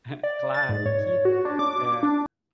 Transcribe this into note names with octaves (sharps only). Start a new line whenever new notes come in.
D5
A6
G#2
C#5
F#4
D4
D6
D4